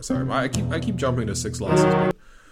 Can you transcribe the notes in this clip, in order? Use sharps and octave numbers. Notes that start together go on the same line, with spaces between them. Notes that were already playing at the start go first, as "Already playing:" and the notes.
C3 C4
E2 B2
D#3 F#3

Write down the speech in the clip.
Sorry, I keep I keep jumping to six losses, but